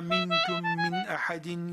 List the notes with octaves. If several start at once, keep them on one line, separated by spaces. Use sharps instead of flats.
E5
E5
F#5
E5
A5
G#5
F#5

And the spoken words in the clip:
minkum min ahadin